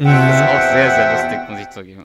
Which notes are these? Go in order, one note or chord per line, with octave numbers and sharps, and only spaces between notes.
E2 B2 C4 E5 F#5 G5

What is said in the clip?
Mhm. Das ist auch sehr, sehr lustig, muss ich zugeben.